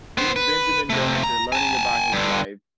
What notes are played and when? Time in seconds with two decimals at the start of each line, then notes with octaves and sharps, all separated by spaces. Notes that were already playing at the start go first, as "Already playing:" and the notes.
0.17 B3 C5
0.36 B4
0.90 C3 A3
1.23 A#5
1.52 G#5 A5
2.13 G2 D3